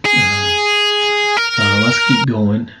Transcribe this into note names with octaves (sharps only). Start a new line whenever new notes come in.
G#4
A#4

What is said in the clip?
Uh, uh, let's keep going.